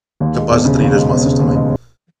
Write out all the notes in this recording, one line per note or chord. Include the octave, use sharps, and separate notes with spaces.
D#2
G#3
E1
C#3
D#2
G#3
E1
C#3
D#2
G#3